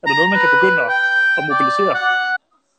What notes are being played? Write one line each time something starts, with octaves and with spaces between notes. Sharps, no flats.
A#5
B4
G5
D5
F#5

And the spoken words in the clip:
Er der noget, man kan begynde at, at mobilisere?